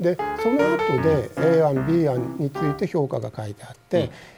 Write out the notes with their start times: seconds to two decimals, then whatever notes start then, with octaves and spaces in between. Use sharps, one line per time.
0.19 D2 G#4
0.38 A4
0.58 D3 F#3 A#4
0.79 A4
0.98 F#2
1.37 C#3 F3
1.76 C2
2.15 C3 E3
2.55 C#2 G4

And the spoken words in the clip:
でその後で A 案 B 案について評価が書いてあって、うん、